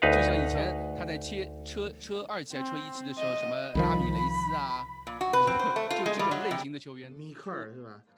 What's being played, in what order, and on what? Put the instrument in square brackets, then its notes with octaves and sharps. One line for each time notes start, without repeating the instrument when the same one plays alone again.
[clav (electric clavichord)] D2 D#4 B4 F5
[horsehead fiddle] C4
D#5
[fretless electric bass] C2 D#3 F3 [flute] B5
[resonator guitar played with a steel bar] A#2
F#4
B4
C4
C5
A3
F4
G#3
G3
F#3
C3